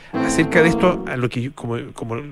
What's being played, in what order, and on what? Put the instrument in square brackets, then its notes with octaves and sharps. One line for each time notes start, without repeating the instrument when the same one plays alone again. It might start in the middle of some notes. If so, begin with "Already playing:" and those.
[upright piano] A1 A2 A3 [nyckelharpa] C4
[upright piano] A1 A2 A3 [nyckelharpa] A#3
[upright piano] F#3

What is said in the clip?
acerca de esto, a lo que, como, como